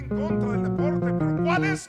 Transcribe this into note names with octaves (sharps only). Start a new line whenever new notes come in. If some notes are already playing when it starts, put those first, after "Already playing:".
Already playing: C#2 B2
G#3
B1 A#2 G#3
F#3
F3
F3
D#3
F3
D#3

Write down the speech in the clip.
en contra del deporte, pero ¿cuál es